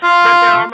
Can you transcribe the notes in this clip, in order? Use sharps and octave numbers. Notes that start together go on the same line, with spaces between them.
F4